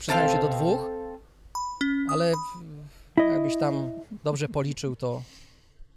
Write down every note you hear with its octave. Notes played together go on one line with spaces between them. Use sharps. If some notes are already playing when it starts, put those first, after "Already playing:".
C4 A4 F5 G5
B5
C#4
D#6
B5
E4 D#5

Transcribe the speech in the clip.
Przyznają się do No. dwóch, ale jakbyś tam dobrze policzył, to